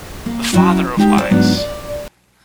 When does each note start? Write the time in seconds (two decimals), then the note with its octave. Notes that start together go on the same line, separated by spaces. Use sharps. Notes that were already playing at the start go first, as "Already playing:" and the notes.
0.26 A#3
0.53 F#3 C#4 E4 F#4
0.97 G#3 D#4 G4
1.17 E4 C5 D5 A5
1.29 G#2 F#3 B3 D4
1.57 D5